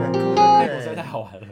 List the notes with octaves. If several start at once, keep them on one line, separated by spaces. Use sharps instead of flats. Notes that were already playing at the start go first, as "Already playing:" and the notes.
Already playing: A#2 F3 C4
G4
G#4